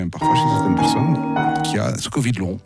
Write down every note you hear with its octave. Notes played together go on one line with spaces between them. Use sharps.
D#3 A#5
A#3 C#4
D#3 G#5
A#3 C#4
D#3 F#5